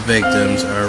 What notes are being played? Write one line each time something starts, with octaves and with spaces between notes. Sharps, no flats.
C4 F5 F6